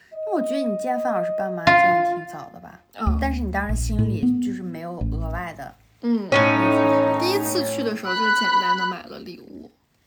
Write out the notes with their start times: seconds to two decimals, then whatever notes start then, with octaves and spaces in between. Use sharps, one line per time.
0.14 D#5
1.67 F4
3.07 D2
3.69 A#1
3.99 A2
4.23 B3
5.01 A1
6.32 A2 C#3 C#4 D#4
8.07 B5 F#6